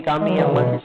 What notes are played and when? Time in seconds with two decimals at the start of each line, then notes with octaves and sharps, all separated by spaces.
0.21 G#3
0.28 F#3
0.37 E3
0.45 C#3
0.53 B2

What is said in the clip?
kami yang masih